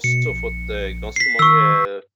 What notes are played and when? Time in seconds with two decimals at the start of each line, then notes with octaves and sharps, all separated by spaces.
0.04 B2 C#7
0.29 A#1
1.16 B6 C7
1.39 D#3 C#6 E6